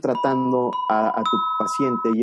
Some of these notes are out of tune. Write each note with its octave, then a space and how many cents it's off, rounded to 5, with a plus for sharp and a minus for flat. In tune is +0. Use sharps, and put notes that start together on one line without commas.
B5 -15
B5 +30
E6 -40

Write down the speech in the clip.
tratando a, tu paciente y